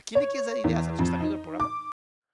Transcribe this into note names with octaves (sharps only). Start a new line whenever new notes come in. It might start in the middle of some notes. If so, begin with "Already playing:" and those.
C#5
E2
F2
D#4
D6